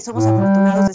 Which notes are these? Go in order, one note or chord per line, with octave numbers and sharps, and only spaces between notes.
A2
G3
G3